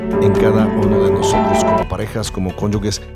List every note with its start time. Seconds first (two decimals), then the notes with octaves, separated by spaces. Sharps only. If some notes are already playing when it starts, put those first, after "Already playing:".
Already playing: F#3 A3 E5
0.13 G2
0.34 G2
0.54 A3
0.73 F#3
0.93 G2
1.13 G2
1.22 A5
1.33 A3 E5 G5
1.53 F#3 E5 G5
1.67 B5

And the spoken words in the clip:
en cada uno de nosotros como parejas, como cónyuges.